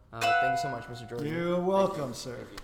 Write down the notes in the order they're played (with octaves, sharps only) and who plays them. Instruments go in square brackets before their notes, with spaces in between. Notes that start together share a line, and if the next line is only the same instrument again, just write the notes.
[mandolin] B4 F5 F#5 E6